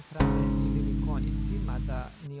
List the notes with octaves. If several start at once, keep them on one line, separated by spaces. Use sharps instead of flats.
G#1 G#2 C#3